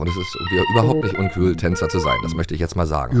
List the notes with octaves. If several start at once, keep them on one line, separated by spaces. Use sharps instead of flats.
C6
E6
A#5
D#3
A#4
F5
E2
A#4
C6
E2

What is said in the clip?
Und es ist irgendwie überhaupt nicht uncool, Tänzer zu sein. Das möchte ich jetzt mal sagen.